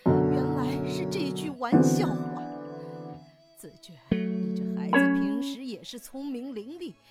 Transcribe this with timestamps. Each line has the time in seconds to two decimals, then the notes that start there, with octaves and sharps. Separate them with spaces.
0.06 F#2 B2 D3
1.72 D3 E3 F#3 B3 C4
4.11 F#3 A3
4.93 C#4 C#5 B5